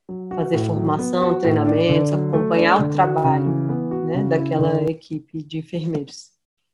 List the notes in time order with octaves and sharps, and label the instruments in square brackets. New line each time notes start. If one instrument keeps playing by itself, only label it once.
[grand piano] F#3
F#4
A2
F#3
B3
F#4
A2
D4
D3
F#3
A3
D4
D3
F#4
C#3
E3
B3
F#4
C#3
E4
D3